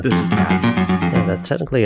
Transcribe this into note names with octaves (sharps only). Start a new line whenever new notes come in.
F2
G#2
F#2
F#2
A#2
F#2
F#2
F2
F2